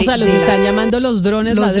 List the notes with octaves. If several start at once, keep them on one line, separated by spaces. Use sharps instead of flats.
G4 B4